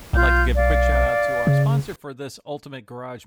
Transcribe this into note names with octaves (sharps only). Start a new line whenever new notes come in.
B1 F4 G6
D5 F5
C#3